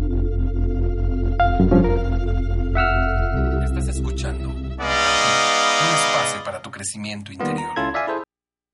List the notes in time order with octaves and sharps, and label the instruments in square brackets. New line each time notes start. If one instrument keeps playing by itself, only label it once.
[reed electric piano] F5
F#2
G2 F3 C#4
A#4
[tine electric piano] E5 F#5 E6 F6
[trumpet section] G#3 B3 D#4 D5 D#5 F5
[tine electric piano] D#3 G3 A#3 B3 F4
A#5
C#2 C#4 E4 F4 A4 G#6
D5 E5 F5 G#5
E4 G#4 A4 C5